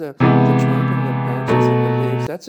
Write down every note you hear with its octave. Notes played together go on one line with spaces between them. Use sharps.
C3 E3 G#3 B3
B2 F#3 A3